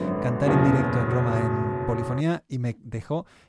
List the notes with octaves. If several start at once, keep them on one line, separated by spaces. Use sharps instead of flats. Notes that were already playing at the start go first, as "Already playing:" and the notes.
Already playing: G#1 F#2 D3 F#3 B3
F#1 E2 B2 F#3 C#4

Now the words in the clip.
cantar en directo en Roma en polifonía y me dejó